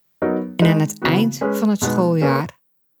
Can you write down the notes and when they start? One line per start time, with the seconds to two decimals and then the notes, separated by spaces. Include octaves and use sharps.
0.22 F#3 B3 D#4 A#4 C#5
0.61 D#3 G#3 D#4
1.02 C#3 E3 B3 F#4
1.41 G#3 C#4 G#4 B4
1.82 B2 G#3 B3 D#4
2.21 A#3 C#4 G#4 B4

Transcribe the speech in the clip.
En aan het eind van het schooljaar